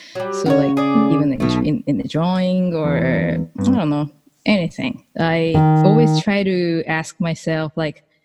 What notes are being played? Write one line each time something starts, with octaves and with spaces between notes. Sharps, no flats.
F#3 G3
C#3 F#4 A#4 C#5
G#4 D5
B1 B2 A3
E2
G2
D#3